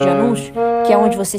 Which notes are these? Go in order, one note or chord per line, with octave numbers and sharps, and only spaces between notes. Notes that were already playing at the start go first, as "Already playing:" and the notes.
Already playing: C#3
A#3